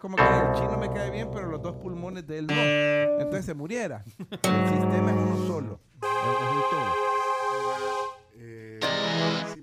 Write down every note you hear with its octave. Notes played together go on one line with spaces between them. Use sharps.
C2 B2 C4 A4
D3
G#2 F#3
G#4 C5 G5 C6
F2 C3 E3 G#3 A#4 D5 D#5